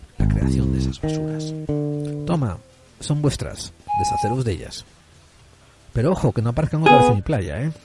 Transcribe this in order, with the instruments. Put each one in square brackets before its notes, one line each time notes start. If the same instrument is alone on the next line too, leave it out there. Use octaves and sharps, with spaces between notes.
[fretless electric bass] G#1
C2
D#3
D3
[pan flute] G#5
[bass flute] B3 [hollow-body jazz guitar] G#4